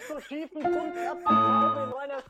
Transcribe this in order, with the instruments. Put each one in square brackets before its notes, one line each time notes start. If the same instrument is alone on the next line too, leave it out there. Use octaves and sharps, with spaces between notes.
[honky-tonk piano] F4 F5
[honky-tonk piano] A2 A5 [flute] D#6